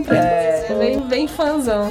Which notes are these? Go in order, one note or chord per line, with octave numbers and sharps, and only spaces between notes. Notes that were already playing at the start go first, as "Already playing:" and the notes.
D#2 B2 A#3 D#4 F6 G#6
A#4 E5
A3 G#4 C5 D#5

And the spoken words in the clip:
preta. É. É bem, bem fãzão.